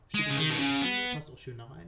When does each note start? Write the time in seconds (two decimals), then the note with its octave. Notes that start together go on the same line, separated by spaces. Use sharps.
0.14 G#3
0.30 C#3
0.37 D#3
0.50 B2
0.59 C#3
0.82 B3